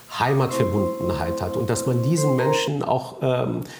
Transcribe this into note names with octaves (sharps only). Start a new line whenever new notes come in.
D#6
D6
C#6
A3 C4 E4 C5 C6
C5 C6
A#4 A#5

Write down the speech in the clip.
Heimatverbundenheit hat und dass man diesen Menschen auch ähm,